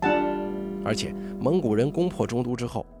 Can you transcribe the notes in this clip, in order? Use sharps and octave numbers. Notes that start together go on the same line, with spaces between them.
G3 D4 F4 F#5 A5